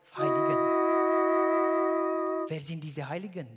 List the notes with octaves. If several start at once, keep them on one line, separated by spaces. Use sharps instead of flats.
E4 F#4 D#5 D#6